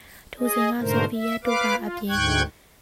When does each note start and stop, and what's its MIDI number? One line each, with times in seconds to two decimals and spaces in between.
0.39 0.69 68
0.39 0.69 75
0.80 1.05 44
0.80 1.05 47
0.80 1.05 50
0.80 1.05 57
0.80 1.05 70
0.80 1.05 72
1.14 1.36 76
1.44 1.76 71
1.44 1.76 77
1.44 1.76 86
1.77 1.98 65
2.09 2.42 38
2.09 2.42 44
2.09 2.42 79
2.09 2.42 85
2.09 2.42 90
2.09 2.42 92